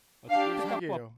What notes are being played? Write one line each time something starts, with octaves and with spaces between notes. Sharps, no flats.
D4 G4 F5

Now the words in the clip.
어, 특, 특가법. 사기예요.